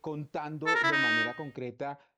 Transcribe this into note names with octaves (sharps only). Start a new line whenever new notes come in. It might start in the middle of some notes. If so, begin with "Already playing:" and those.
A4
A#4
E4
D#4